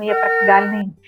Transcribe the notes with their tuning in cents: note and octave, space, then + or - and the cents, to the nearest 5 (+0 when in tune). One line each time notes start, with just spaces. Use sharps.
A#4 -30 F#5 +30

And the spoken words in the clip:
ia para galho nenhum.